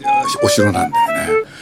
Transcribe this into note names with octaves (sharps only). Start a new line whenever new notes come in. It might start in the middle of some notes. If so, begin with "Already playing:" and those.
G#5
C#6
D5
C5
F#5
A#5
E5
A4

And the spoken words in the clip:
お城なんだよね。